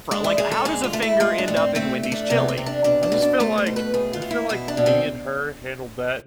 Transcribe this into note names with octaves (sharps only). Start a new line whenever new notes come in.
G#3 D4
E4
G#3 G#4
A4
D3 G#4
F4
A3
E4
G#3 F4
D4
A2
C4
A3 C4
A3
D4
C3 B3
C4
C3
D4
B2 D4
D4
B2
D4
A3 C5
C5
B2
B4
A2 G#4
F4
A2
E4
B2 E4
D4
B2
C4